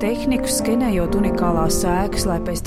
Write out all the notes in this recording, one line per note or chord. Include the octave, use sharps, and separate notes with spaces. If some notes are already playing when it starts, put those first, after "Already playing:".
Already playing: A#3 D4
C4
D4
A3 C4
G3 A#3
F3 A3
F3 A3
G3
F3 A3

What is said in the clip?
tehniku skenējot unikālās sēklas, lai pēc